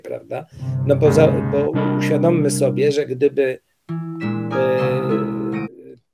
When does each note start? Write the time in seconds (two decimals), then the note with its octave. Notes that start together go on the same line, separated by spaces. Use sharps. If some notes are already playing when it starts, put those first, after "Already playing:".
0.59 G1 C3
1.05 D#2 C#3 G#3
1.73 C3 G3 D4 A#4 D#5 B5
3.89 E3
4.20 A#2 G#3 D4 B6 E7
4.50 D5 G#5 A#5 D#6 F6 G#6
4.77 C2 C#3 E4 D#5 C7 E7
5.09 G#3 C4 E4 E5
5.52 D#1 A3 A#6 D7 D#7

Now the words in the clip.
prawda? No bo, za, bo uświadommy sobie, że gdyby yy,